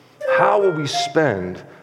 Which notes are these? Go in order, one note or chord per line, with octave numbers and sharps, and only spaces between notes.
D5
C5
A#4
F5